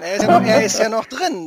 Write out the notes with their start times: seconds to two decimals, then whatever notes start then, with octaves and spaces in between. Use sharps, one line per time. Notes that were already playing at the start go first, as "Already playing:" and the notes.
0.21 G3
0.24 B2
0.27 F#3
0.30 B3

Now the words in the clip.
Er ist, ja noch, er ist ja noch drin.